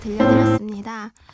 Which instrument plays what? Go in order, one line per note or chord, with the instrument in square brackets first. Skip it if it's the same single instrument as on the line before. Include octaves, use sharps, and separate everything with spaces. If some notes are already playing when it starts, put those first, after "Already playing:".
[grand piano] A2 [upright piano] C4